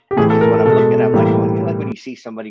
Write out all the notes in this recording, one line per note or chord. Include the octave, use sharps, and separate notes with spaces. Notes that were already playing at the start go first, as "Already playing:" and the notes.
G4
A2 E3 A3 G#4
A4
A#4
A4
B2 G#3 A4
A2 E3 G3 A#3